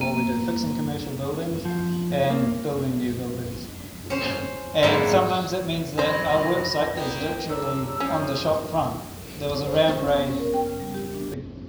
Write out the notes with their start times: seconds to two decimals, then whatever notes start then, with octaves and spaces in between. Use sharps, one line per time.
0.01 A#3
1.65 F3
2.30 A#3
4.10 C#4 C5
4.83 G#2 F#3 A#3 E4
5.98 E3 F#3 C#4 C5 B5 A#6
6.95 A#3 B3 B4 G5
7.49 D3 C#5 A#5 E6
8.00 F3 C#4
9.54 C#5
9.67 C5
9.86 C4
9.98 C#4
10.13 B3
10.26 C#4
10.39 A#4
10.54 G5
10.66 C#3
10.80 G3
10.94 G4
11.14 D4